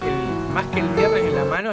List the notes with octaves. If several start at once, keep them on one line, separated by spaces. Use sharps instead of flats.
A1 F#4
G#2 E3
F#1
F#2 E3
F#1 A4
F#2 D#3
C5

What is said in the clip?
el, más que el viernes en la mano,